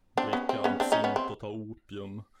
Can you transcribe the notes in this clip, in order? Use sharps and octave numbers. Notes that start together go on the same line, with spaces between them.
C4 D4
B3 C#4
C4
B3 C#4
C4 D4
C#4 D#4
B3 C#4
C4